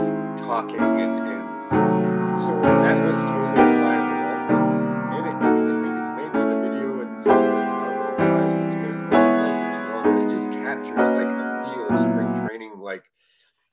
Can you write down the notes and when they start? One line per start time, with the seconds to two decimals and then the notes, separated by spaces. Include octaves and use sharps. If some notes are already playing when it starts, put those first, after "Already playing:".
Already playing: D#3 G#3 C4 E4
0.78 A#3 C#4 E4
1.71 C3 D#3 F#3 A3
2.63 C3 E3 A3 C#4
3.56 B3 D#4 G4 A#4
4.48 C3 D#3 G3 A#3
5.41 A#3 D#4 F#4 A4
6.34 A3 C#4 E4
7.26 G#3 B3 E4 G4 C5
8.18 E3 G3 C4
9.11 G#3 B3 E4 G#4 C#5
10.04 G#3 B3 D#4
10.96 A#3 C#4 F#4 B4 D#5
11.89 A#2 F#3 B3 E4